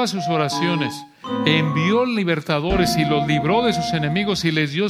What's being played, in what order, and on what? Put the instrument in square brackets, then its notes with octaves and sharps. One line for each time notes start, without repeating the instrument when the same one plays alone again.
[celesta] F5
[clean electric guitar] D3 [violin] G#5 [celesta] B5
[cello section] A2 B3 [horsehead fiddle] C4 B4 [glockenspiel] C6 D#6
[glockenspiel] C#6
[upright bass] D2 E3 [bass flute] A#3 [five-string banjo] B3 E4 F4 [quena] F5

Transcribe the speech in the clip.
a sus oraciones, envió libertadores y los libró de sus enemigos y les dio